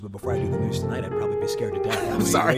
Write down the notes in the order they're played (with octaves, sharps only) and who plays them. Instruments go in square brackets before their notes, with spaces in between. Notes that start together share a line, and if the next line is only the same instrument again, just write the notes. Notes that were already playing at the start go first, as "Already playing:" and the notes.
[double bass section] F#1 F2 C3 [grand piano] G4
[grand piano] A#4
A4
G#4
A#4
G4
[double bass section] A#1 G#2 F3 A#3 C#4 [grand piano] F4